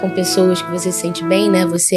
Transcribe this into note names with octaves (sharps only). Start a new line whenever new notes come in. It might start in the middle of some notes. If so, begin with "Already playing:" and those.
Already playing: A2 E3 F#4
E4
A3
A2 F#3 E4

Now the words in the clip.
com pessoas que você se sente bem, né? Você